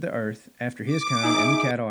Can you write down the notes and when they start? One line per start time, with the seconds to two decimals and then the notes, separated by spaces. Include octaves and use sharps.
0.85 D6
1.22 D#4 G#4 E5